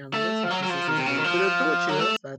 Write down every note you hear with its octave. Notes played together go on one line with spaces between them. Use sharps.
A3
F3
F#3
F#3
F3
D#3
C3
C#3
D#3
F3
F#3
A3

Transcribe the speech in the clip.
amigos? Entonces, este, Ya. pero estuvo chido, estaba